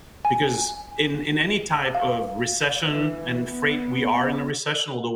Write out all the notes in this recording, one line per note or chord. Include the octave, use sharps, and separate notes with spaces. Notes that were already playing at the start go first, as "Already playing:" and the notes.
G#5
F5
E3
B3